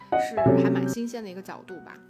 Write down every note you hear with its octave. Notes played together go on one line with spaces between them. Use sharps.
D#5 F#5
E5 G#5
C3 F#3 C#4 A4